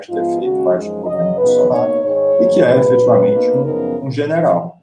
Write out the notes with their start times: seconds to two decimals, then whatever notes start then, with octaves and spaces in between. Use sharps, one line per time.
0.10 G#2 F3 B3 D#4 F4
0.42 D#2 C#3 G#3 C#4 F#4
0.74 F#2 F3 G#3 D#4
1.06 F#2 C#3 F#3 D#5
1.38 F#2 C#3 F#3 B3 D#4 B4
1.70 B2 A#3 D#4 C#5
2.03 G#2 D#3 G#3 D#4 C#5
2.35 G#2 D#3 F#3
2.67 G#2 F#3 A#3 D#4 B4
3.00 A#2 F#3 C#4
3.32 B2 A#3 D#4
3.64 F#2 C#3 F3 B3 D#4 A#4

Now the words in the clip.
de ter feito parte do governo Bolsonaro, e que é efetivamente um, um general.